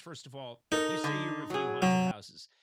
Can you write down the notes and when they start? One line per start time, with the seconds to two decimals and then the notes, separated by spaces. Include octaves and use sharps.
0.72 D#4 A4 A#4
1.04 D3
1.50 F#3 G#4
1.82 C3 F#3